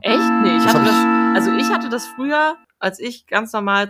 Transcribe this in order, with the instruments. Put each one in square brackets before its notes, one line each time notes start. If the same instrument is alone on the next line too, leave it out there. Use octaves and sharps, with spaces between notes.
[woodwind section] A#3 C#4 E4 A5 E6